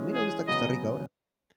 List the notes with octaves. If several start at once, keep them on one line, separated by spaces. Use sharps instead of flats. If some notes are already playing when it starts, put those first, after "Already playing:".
Already playing: E3 G#3 C#4
G#4
C#3 F#3 B3 F#4 D#5